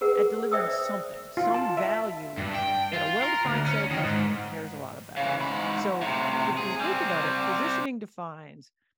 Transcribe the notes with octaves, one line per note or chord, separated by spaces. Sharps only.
G#4 A#4 B4 F#5
C5 D5 E5 G5 D#6 E6
F4
A5
E5
G2
G5
F4
A#4
D2
C#4
D#3
G#2
C#3 E3
G#2 B5
A2 C3
G#4
G3 C4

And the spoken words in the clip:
at delivering something, some value that a well defined set of customers cares a lot about. So if we think about it, positioning defines